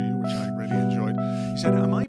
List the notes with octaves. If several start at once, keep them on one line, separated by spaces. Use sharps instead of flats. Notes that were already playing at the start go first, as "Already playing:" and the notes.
Already playing: B2 G3 B3 F#5
E5
B2 G3 B3 F#5
E5
B2 G3 B3 E5